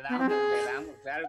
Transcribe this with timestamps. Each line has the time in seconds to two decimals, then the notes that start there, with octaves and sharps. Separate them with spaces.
0.09 B3
0.19 C4
0.29 G#4